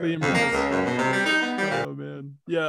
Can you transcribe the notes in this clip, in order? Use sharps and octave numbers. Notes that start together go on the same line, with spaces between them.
F2
A#3
C#2
F#2
B2
C3
G3
D#4
B3
G3
A#2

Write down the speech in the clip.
Liam Urtis. Liam Urtis. Oh man, yeah.